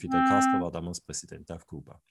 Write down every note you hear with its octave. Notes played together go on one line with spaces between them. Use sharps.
C4